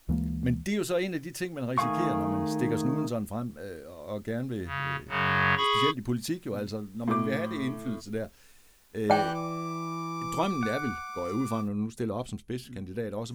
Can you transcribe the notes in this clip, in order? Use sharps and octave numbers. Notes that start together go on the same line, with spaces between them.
D2 E3 G#3 A#3
D#3 A3 G#4 F5 C#6
C#3
F#2 C#3 F#3
G#4 B5 C#6
A2 D6
E3 D5 G5 D6 F#6 G6
D6
F#5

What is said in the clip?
Men det er jo så en af de ting, man risikerer, når man stikker snuden sådan frem, øh, og- gerne vil, øh, specielt i politik jo, altså når man vil have det indflydelse der. Øh, drømmen er vel, går jeg ud fra, når du nu stiller op som spidskandidat, også